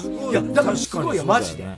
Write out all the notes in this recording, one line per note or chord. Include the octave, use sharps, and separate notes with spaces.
C4 D#4
G#3
A#2 D#4
A#2 C4
A#3 C#4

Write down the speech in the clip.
いいや、だからすごいよ、マジで。